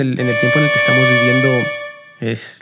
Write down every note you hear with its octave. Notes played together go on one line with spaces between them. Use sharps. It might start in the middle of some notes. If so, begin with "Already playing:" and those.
D5 C#6